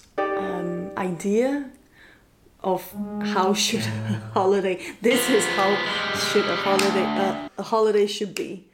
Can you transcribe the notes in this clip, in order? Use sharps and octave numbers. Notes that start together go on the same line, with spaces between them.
D#4 G4 D5
G#3
A2
F3 B3
G3 G#3
D2